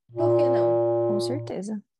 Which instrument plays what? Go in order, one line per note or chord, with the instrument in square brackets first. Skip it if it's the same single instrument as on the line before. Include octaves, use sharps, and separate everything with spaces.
[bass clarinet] A#2